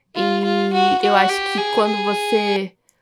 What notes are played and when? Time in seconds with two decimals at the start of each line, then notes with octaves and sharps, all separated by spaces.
0.16 F4
0.45 F4
0.73 F#4
1.02 F#4
1.29 G4
1.58 G#4
1.87 G#4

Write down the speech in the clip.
E eu acho que quando você